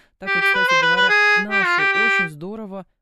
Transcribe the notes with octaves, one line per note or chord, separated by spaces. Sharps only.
G4
G4
B4
C5
B4
B4
G#4
G4
F4
G4
G4